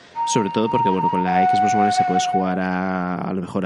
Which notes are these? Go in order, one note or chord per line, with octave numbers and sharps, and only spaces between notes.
A#5
F#5